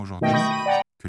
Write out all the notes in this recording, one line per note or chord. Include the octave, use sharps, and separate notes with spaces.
B2 D#3 A3 D#5 G5
B5 C#6 D#6 G6 A#6
B5 D#7
D5 F#5 G5 A#5